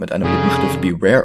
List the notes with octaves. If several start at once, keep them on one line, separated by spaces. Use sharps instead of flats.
F1 C#3 G#4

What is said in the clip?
mit einem Lippenstift Beware